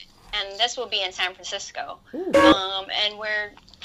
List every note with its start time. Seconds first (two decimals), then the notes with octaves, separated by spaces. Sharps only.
2.34 D#4 C#5